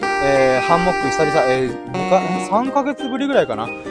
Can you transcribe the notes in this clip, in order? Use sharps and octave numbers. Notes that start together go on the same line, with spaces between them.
G4
F#3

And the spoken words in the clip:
えー、ハンモック久々、えー、2か、3ヶ月ぶりぐらいかな。